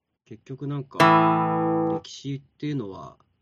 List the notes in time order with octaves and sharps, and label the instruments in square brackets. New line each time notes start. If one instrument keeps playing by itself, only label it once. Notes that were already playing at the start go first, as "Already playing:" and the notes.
[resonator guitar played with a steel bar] A2 E3